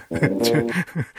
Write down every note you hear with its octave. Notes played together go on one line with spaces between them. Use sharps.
E2
F#2
G2
A#2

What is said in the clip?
就